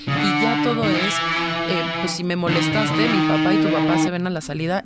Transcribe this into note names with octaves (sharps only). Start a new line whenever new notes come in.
C#3
D3
D#3
E3
D3
D#3
D3
D#3
E3
D#3